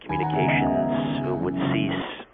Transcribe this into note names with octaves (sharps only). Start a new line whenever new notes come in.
D#2 G#5 B5
F#5 A#5
C#3 G#3 B3 E5 G#5
D#5 F#5
D#2 E5
E5
C#3 G#3 B3
E5 G#5
F#1
F#2 C#3 E3
F#1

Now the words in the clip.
communications would cease.